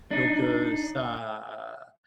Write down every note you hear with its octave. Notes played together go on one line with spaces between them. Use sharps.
D4 D#4